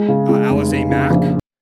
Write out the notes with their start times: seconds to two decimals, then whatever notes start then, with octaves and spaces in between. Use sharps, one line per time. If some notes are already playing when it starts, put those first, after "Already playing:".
Already playing: G#3
0.08 C#3
0.29 G#3
0.50 F1
0.70 F1
0.90 C#3
1.10 A#1